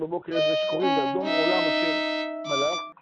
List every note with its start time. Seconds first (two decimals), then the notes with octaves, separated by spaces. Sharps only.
0.33 D#5
0.81 C#4
1.23 D#4 E5
2.46 D6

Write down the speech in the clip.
בבוקר יש שקוראים זה אדון עולם אשר מלך